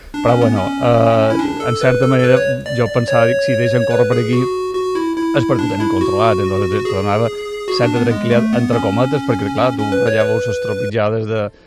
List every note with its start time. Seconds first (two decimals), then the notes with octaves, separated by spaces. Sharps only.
0.14 D4
0.28 C#4
0.41 B3
0.55 C#4
1.30 E4
1.39 D4
1.60 A4
1.81 B4
2.03 A4
2.19 A4
2.24 B4
2.37 C#5
2.66 D5
2.86 D5
3.08 C#5
3.91 B4
4.12 G#4
4.33 F#4
4.75 F#4
4.95 E4
5.16 E4
5.59 D4
5.80 E4
6.01 F#4
6.85 G#4
7.68 F#4
7.83 D4
7.96 B3
8.11 G#3
8.31 A3
8.53 B3
8.73 C#4
9.78 C#4
9.92 B4
10.07 C#5
10.20 B4